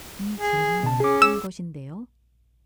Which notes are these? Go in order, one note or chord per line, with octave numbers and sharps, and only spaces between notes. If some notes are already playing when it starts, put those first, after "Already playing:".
G#4
B2 A5
C#4 G#4 D6
E6